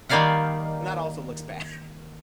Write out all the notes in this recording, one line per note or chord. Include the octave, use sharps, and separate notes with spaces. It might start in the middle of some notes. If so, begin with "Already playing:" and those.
D#3 G3 A#3 D5 F5 F#5